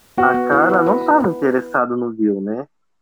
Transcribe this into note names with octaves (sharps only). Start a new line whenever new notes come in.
B3 F#4
B3
E4
B4
B4